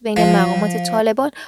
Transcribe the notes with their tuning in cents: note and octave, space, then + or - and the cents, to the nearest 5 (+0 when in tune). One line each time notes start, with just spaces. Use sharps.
F3 +5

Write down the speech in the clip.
بین مقامات طالبان